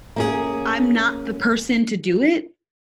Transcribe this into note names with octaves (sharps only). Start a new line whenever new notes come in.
A#3 C#4 G#4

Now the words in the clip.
I'm not the person to do it